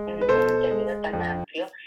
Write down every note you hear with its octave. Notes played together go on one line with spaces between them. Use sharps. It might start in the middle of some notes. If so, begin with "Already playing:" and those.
Already playing: G#3
B4
B2 A4 C5
G#3
F2